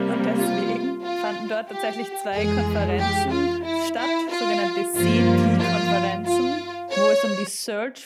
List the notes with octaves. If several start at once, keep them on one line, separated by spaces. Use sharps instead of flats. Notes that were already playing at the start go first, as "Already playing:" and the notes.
Already playing: C3 G3 A#3
F4
F4
G4
F2 E3 G#3 G#4
G4
F4
E4
E4
F4
G2 F3 A#3 F4
F4
F4
C#5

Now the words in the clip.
Und deswegen fanden dort tatsächlich zwei Konferenzen statt, sogenannte SETI-Konferenzen, wo es um die Search